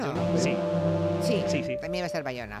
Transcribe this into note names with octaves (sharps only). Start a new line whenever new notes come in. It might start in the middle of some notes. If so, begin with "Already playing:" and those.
G2 E3 F3 D5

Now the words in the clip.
Bayona, Bayona. Sí. Sí, sí, sí. También va a estar Bayona.